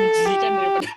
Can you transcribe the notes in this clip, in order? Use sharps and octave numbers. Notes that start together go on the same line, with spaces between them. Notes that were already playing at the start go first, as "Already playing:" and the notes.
Already playing: A4
G4